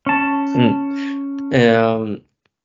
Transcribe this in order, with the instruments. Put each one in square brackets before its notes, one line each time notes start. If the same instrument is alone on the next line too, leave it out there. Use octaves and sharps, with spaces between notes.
[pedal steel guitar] C#4 A5